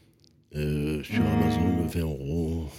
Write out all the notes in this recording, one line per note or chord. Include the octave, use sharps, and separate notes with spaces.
G#2 A#3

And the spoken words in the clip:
Euh, sur Amazon, 20 euros.